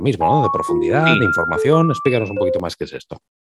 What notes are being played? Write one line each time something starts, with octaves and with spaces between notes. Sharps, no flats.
G#5
C#6
F4
F6
F6
A4
D6
E7
C5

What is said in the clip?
mismo, ¿no? De profundidad, de información. Explícanos un poquito más qué es esto.